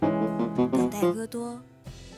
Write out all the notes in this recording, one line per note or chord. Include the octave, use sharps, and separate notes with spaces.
G#2 E3 G#3 C#4
A2
A#2
B2
C3
B2
F3